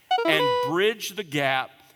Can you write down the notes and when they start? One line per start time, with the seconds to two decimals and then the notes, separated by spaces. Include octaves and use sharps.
0.11 F#5
0.18 A#4
0.25 E4
0.32 G4
0.39 B4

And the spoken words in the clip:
and bridge the gap